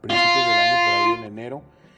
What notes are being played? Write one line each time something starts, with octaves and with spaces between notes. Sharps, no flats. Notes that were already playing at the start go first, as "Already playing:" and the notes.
F4